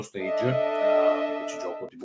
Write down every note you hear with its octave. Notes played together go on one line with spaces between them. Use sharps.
D4 A4 D#5 E5